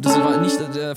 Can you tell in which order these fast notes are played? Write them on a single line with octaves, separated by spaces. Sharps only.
C#4 A4 D4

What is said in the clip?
das war nicht der